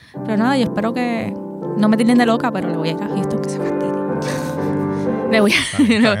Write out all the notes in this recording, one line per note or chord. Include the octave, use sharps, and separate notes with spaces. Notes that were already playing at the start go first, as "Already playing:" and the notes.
C3 G3 D4 G4
A2 F3 C4 E4 A4
E3 G3 D4
D3 F3 C4 F4 A4
D3 A3 C4 F4
E3 A3 D4 G4
D3 G3 C4 G4
G3 D4 F4 A4 C5
E2 D3 A3 C4
G2 D3 G3 A#3 D4
A#2 A3 C4 G4 C5